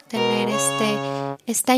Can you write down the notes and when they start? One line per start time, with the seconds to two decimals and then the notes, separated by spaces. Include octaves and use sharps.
0.15 B2 A#4
0.51 C#3 C#5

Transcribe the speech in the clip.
tener este, esta